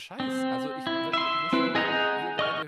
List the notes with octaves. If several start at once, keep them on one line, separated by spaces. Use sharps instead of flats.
C4
E4
E5 C6
C4 E4 B4
G#4 D#5 F#5 A#5 G6
D#5 C#6 F6